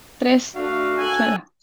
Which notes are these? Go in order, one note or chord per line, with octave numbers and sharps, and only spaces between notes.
A3 D4 F#4 F5
A4 G#5 F#6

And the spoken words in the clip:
tres, claro,